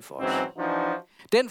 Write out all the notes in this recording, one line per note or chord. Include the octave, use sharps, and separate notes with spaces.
G#2 E3 F#3 C4 C#4
E3 F3 D4 D#4 F#4